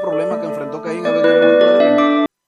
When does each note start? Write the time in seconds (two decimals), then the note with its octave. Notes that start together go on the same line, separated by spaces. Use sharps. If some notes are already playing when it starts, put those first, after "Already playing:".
Already playing: D5
0.13 A4
0.31 A3
0.50 A4
0.69 A3
0.87 A3
1.05 B3 D5
1.24 E4 B4
1.42 B3 D5
1.61 A4 D5
1.80 D4 E5
1.98 D4 D6